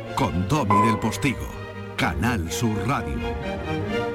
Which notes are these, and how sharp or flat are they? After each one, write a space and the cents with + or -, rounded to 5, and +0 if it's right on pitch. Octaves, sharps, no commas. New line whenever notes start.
B5 +40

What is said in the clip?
con Domi del Postigo, Canal Sur Radio.